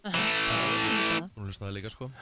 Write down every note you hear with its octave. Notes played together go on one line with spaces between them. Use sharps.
E3 A3